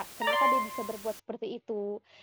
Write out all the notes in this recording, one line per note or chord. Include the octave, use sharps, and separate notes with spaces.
A#5
D5
C6